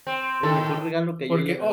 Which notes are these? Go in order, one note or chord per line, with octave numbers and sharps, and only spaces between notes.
C4
A2 D#3 A4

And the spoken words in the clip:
El mejor regalo que yo Porque, he dado.